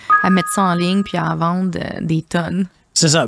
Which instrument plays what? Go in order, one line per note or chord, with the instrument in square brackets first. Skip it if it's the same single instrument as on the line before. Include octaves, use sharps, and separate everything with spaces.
[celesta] D#6 G#6